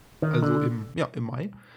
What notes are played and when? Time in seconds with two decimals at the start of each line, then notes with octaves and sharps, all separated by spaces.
0.22 D#3
0.43 D3